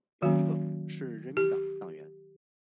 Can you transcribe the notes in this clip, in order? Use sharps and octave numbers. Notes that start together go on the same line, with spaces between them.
D#3 F#3 A#3 C#4 F#4
G4